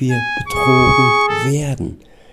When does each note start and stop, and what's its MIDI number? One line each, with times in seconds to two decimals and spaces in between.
0.11 0.42 80
0.48 1.50 68
0.48 1.27 85
1.28 1.47 69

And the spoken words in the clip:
wir betrogen werden.